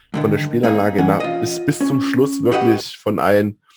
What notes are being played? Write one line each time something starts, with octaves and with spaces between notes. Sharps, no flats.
G2 D3 D#3
A#3 C4 D#4 G#4
E3 C#4 F#5 G#5
F4 D#5
C#4
F#4 G4 B4 D#5 E5 F#5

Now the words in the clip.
von der Spielanlage na, bis, bis zum Schluss wirklich von allen